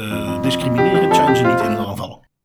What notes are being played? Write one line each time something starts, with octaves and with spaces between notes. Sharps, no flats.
F2
F2
F2
F2
F2 G4
F3 G4
F2 A4
F2 G4
C4 F4
A3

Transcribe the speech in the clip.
discriminerend zijn ze niet in hun aanvallen.